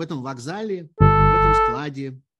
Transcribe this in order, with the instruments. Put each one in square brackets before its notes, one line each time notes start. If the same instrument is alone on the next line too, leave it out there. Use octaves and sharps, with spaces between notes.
[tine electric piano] G1 [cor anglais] A4